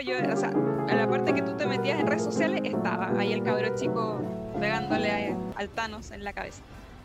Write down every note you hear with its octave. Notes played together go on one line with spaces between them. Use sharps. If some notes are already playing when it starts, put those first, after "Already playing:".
F#4
D3 G3 A#3 C#4 F4
G4
C#3 E3 A3 C#4 G#4
A4
G#4
B2 G#3 C4 G#4
F#4
A2 F#3 A3 C#4 G4
B2 G3 B3 B4
A#4
A4
A2 F3 A3 G#4
A#4
D#3 G#3 C4
A#2 F#3 A3
A#2 G3 B3 B4
A#4
B2 G3 B3 B4
A#4
C3 D#3 F#3 A3 B4
A2 F#3 A3
C#3 F3 G#3 F5
F#5
A2 E3 G3 B3 G5
G#5
A2 F#3 B3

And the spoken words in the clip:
Yo, o sea, en la parte que tú te metías en redes sociales estaba ahí el cabro chico pegándole a- al Thanos en la cabeza.